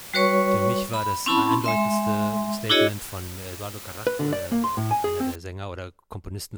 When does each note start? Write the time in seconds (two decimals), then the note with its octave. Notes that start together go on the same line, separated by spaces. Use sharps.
0.14 G3 F#4 B4 C#5 C#6
0.94 B5
1.26 C4 C#4 E4 A5 B5 C6
1.64 G#3 E5 C6
2.70 D4 E4 F#4 G#4 C#5 D#5
4.07 B4
4.19 D3
4.33 D5
4.52 A#3
4.64 C6
4.77 A2
4.91 G#5
5.04 G#4
5.20 C4